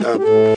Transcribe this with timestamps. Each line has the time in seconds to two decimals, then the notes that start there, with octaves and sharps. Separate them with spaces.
0.18 G4
0.23 A2 A4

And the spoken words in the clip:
Um,